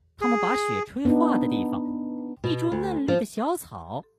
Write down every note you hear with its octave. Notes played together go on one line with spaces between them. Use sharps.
G#4
B3 D4 D#4
B2
D2
F3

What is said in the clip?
他们把雪吹化的地方，一株嫩绿的小草